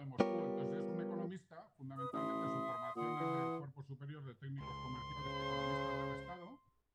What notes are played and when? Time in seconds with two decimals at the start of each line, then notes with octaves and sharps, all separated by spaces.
0.20 G3 B3 F4 G4 A#4 C#5
1.97 B4 D#6
2.13 A1 E5 C6 D#6
2.96 A#2 F#5 C6 D#6
3.20 E3
4.61 C#2 C6
5.24 C#3 C5